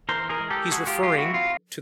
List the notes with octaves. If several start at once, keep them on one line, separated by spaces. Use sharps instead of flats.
E3 A#4 C5
G#4 A#4
G#3
G4 A4
G#3 F#4 G#4
F4 G4
G#3 F4 G4
E4 F#4
C4 F4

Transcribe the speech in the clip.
He's referring to